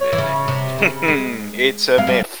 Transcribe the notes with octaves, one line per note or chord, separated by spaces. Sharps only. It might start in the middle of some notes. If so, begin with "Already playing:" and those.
Already playing: C#5
E3
C#3
C3
C#3
G#3
G#3 F5
G3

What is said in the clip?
it's a myth.